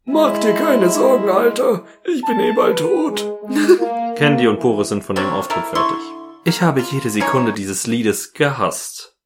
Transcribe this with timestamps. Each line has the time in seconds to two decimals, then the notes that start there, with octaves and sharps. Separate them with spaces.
0.13 G#3 E4
2.23 A5
2.68 B4
3.07 G#3
3.42 G#3
3.78 A#3
4.17 A#3
4.54 E3
5.16 A#3 C4 D4 C#5
5.50 E4 A4 A#4
5.75 D3 E4 C6 C#6
6.47 A#3
6.79 F4
7.20 E3 C#4 D#4 C#5